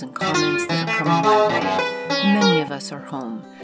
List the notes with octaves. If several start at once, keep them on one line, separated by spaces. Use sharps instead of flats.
F#3
F4
E3
A3
E3
G#3
A2
F#2
B4
C#4
A#4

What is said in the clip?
and comments that are coming my way, many of us are home,